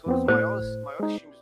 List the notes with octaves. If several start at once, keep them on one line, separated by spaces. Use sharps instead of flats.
F2 B3 C4
A2 C5
G#3 D#4